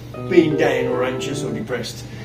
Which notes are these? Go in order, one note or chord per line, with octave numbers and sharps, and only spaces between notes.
B2 D#5
G4 A#4
E4
D3